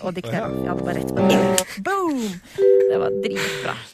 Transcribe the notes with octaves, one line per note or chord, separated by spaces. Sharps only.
C2 D5
F#3 G3 A3
G4 B4